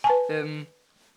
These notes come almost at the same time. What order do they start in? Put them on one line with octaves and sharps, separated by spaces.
G#5 A5 B4